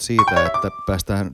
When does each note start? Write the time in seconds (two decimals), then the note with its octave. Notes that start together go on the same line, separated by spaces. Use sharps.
0.19 C#6
0.28 G5
0.36 C#5
0.45 E5
0.54 D6